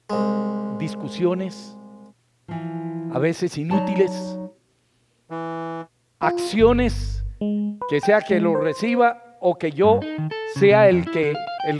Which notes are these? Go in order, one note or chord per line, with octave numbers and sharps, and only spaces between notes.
C2 G#3
E3 F3
F#3 D#4 C#5 D5 A5
E3
F4
G1
G#3
B4
G5
G#3
C5
G2
D#4
D#3
A4
C#3
C3
F2
E4
D3
F5
F5
G5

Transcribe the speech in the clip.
discusiones, a veces inútiles, acciones que sea que lo reciba o que yo sea el que el